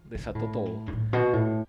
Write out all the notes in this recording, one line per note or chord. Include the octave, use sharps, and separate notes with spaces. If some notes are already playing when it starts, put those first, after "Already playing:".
C#3
A2
G2
A2
B2
A2